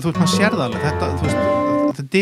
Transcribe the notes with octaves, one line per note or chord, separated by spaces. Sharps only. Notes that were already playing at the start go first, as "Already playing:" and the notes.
F#3
B4
F2
C4 D4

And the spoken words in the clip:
þú veist, maður sér það alveg þetta, þú veist, þetta